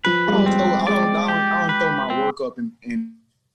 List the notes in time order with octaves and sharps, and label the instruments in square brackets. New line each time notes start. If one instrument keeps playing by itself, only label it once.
[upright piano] F3 [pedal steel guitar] B4
[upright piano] G#3
G3
[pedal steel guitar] C4
[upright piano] G#3 [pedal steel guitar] D5
[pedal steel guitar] G4
B4
C4